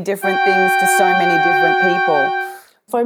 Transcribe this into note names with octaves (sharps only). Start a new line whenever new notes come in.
F#4 G5